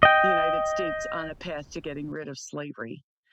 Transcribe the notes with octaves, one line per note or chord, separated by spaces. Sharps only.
D#5 G5